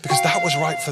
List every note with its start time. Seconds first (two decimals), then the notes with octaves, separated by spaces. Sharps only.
0.10 F#4 F5 G5